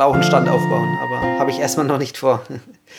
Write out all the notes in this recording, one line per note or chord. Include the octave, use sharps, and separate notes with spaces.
D3 F3 A3 F5
A#5
C4 F4